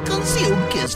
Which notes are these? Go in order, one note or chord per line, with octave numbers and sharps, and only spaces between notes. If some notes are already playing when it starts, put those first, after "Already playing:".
Already playing: F2 D#3 B4
F#2 D#3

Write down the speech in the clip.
canción que es